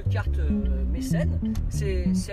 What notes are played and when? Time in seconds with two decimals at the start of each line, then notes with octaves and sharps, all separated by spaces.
0.06 G2
0.26 C#2
0.50 G#3
0.63 B1
0.97 C4
1.10 E3
1.23 E2
1.42 A3
1.56 D#1
1.74 D2
1.88 C2
2.05 F#3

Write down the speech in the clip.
cartes euh, mécènes, c'est